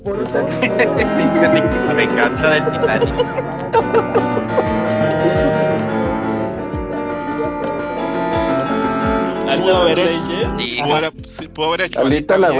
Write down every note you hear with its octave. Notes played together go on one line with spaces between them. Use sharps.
B2
F#3 A#3 D#4
B2
F#3 A#3 D#4
E3
G#3 C4 D#4
E3
G#3 C4 D#4
D3
F#3 B3
D3
F#3 B3
C3
D#3 F#3
C3
D#3 F#3
C#3
F3 A#3
C#3
F3 A#3
A#2
F#3 B3 D4
A#2
F#3 B3 D4
A2
F3 A#3 D#4
A2
F3 A#3 D#4
D#3
F#3 A#3 D#4
D#3
F#3 A#3 D#4
A2
F3 A3 C#4 E4
A2
F3 A3 C#4 E4
F#3
A#3 D4
F#3
A#3 D4
F3
A#3 D4
F3
A#3 D4
F3
A#3 C#4 E4
F3
A#3 C#4 E4
C3
F3 A3 C#4
C3
F3 A3 C#4
F#3
A3 C#4 E4
F#3
A3 C#4 E4
C3
E3 G3
C3
E3 G3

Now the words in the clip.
por eso- Titanic por esas 2. mamadas- Titanic, por la venganza del Titanic. no, no, no dirigió eh, Alita y le hubiera quedado verga, ¿o no? Pudo haber hecho, pudo haber, sí, pudo haber hecho Alita la bien.